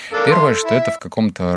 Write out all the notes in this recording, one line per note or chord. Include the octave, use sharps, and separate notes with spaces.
A#3 D4 A4
E4 C6
A4
E4
E5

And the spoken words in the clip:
Первое, что это в каком-то